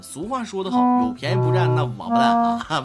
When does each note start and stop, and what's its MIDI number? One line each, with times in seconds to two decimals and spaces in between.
0.66 1.11 59
1.19 1.94 47
2.05 2.56 58